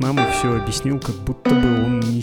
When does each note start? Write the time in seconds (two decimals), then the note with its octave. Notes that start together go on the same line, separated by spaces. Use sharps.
0.17 G4
1.45 B3